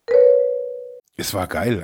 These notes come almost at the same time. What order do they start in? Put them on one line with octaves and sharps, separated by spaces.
A#4 B4 C#5